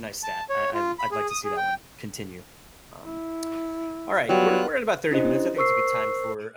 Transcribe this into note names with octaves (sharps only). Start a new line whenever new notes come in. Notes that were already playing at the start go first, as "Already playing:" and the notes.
A5
C#5
F4
B5
G#4
D#6
G#4
G5
E4
F#3 G3 B3 F4 C#6 F#6
C#4 D4 E4 G4 C5 D#5
A#4 C5 C#6 E6 C7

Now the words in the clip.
nice stat. I, I would like to see that one continue. Um, all right, we're we're at about 30 minutes. I think it's a good time for